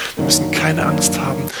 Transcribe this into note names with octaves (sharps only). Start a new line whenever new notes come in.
F#2 D#3 F#3 A#3 D4
F#2 D#3 F#3 A#3 D4